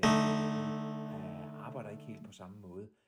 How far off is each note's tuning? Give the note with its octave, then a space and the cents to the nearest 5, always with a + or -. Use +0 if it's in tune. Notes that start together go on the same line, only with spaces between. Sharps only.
D3 +15 A3 -10 D#4 -5